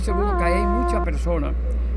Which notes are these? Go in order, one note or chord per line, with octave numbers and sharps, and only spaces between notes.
F4
G#4
F4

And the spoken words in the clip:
seguro que hay muchas personas